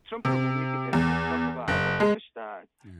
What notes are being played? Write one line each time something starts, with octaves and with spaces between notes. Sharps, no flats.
C3
E2
F#1
G#3